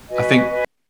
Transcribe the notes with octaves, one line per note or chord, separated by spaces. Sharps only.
F#4 B4 D#5 G#5
B4 D#5 G#5